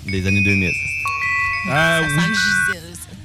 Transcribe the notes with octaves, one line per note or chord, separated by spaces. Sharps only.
C#7
D#7
D7
E7
C#6
B6
C#7
G6
F#6
F#6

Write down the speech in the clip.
Des années 2000. Euh, Ça oui. sent le gisel, ça.